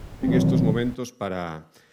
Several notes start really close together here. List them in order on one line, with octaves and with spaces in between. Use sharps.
C4 E3 F#3 D#3 B2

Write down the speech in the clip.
en estos momentos para,